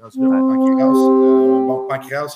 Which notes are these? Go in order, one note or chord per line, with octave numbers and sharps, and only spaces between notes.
C4
G4